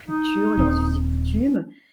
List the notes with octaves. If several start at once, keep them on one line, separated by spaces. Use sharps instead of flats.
D#4
D#1 C4